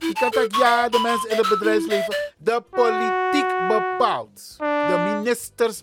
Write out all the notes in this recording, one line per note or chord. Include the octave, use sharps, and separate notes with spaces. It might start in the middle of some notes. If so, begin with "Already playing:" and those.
E4
A5
A4
C#6
F5
B5
C6
E5
E6
E4
E5
D5
F#4
D4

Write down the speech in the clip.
Ik kan zeggen, ja, de mensen in het bedrijfsleven. De politiek bepaalt. De ministers